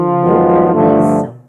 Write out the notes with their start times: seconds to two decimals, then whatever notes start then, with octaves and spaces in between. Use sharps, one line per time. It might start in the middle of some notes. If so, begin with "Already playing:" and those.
Already playing: F3 F4
0.23 F#2 D#3 G#3 B3
0.72 G2 D3 F3 A3